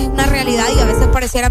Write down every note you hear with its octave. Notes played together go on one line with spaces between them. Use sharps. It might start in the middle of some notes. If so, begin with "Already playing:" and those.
Already playing: E1 G4
D#2 D3
D#2 G#4
A#4
A4
D3 F#3 A3
A#4